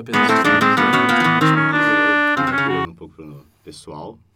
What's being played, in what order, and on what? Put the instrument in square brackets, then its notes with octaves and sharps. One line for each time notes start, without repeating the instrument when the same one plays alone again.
[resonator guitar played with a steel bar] G#2 G#3 [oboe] B3
[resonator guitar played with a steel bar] A2 A3 [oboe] C4
[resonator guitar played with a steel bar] G#2 G#3 [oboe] D4
[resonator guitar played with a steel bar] G#2 G#3 [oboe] C4
[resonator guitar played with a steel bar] G2 G3 [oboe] B3
[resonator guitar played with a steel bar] F#2 F#3
A#2 A#3
F3
E2 E3
[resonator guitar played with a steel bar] D#3 [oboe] C4
[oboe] C#4
D4
[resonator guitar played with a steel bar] C#3 [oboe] C4
[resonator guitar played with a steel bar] C3
[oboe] C#4
[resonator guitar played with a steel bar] C#3
[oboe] F#4